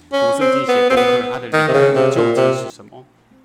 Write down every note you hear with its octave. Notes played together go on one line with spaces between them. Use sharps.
C#4
C4
B3
C4
B3
D#3
C3
C#3
C3
A#2
C3